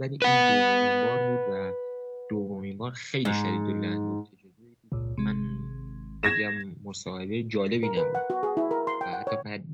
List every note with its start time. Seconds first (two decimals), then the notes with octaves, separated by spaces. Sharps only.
0.22 B4 F#5
3.25 G#2
4.92 G#1 C#2 A#2
5.18 G#1 C3 G#3
6.23 G#6 A#6 E7
7.83 A#4
7.97 B4
8.15 F#5
8.30 F#4
8.43 G#4
8.57 E4
8.71 A#4
8.87 C6
9.01 G5
9.13 F#5
9.27 C#5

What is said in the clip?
ولی این دومین بار بود و دومین بار خیلی شدید و بود. اجازه من بگم مصاحبه جالبی نبود. و حتی بعد